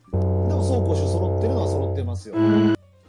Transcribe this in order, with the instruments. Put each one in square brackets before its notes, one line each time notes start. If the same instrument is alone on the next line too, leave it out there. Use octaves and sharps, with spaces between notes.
[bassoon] C2 [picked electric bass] F#2
[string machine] A2 G#3 F#6 [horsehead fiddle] E4